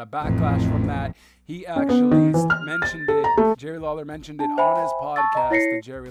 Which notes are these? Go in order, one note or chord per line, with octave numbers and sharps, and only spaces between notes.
A1 F2
C#4
B3
D#3
E3
F6
A6
A4
A#5
A3
D4 A5
C5 E5 G5 G#5 B5
A5 C#6 E6 A6
D#5 A#5
E4 C#5 A#6 C7 C#7